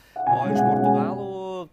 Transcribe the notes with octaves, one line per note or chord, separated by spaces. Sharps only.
F#5
B2 G#5
G#3 C#4
F#5
B2 G#5
F#5
G#3 C#4
G#5